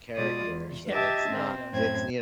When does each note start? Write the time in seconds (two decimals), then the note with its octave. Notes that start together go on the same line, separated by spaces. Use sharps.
0.16 B2 G#3 F4 D5 D#6
0.47 E2
0.90 G4 D#5 E5 A5 G#6
1.30 C4
1.73 F#2 A2 C4 G#6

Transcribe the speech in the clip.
character, so Yeah, that's not. does. it's you